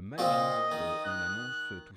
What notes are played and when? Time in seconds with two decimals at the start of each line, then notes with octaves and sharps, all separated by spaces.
0.18 A#2 C4 F4 D#5
0.72 D#3
1.05 F#6